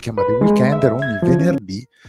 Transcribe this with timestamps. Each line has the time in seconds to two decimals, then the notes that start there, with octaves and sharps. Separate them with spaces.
0.18 B4
0.41 G#3
0.72 E5
1.02 G#6
1.22 F3
1.39 C#4